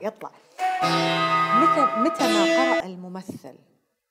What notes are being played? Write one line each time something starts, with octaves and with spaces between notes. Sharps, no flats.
F#5
C3 E3 D#6
B3 E4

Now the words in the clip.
يطلع. متى متى ما قرأ الممثل